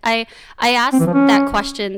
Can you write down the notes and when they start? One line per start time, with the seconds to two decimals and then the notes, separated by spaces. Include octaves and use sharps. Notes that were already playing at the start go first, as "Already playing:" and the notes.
0.93 C4
1.00 E3
1.07 F3
1.14 C#4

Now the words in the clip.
I I asked that question